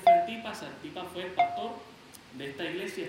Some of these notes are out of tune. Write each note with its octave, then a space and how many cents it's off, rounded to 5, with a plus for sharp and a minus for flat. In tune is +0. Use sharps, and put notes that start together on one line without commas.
F5 -25
F5 +15